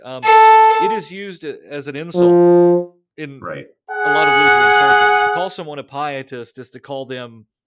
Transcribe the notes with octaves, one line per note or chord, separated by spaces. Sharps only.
A4
F3
G#4 F#5